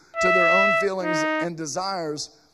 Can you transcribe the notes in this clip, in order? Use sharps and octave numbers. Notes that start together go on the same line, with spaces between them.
E5
D#4